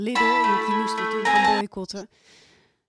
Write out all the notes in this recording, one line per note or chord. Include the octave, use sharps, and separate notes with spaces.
E4 A5 B5
A3
E4
A3
C4 G#5 A#5
A#5
A5